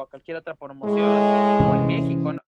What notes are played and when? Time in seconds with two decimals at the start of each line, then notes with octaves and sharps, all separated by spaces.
0.84 A2 G#3
1.60 C3 E3 C#4